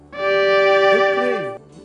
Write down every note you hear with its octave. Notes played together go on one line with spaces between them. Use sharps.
G4 D5